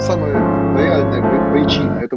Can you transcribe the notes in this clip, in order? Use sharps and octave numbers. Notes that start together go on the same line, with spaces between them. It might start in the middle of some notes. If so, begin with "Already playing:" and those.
Already playing: G#1 C5
G#2 F3 A3 C#4
G#1 C#5
G#2 F3 A3 C#4
G1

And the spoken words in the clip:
самая реальная причина– это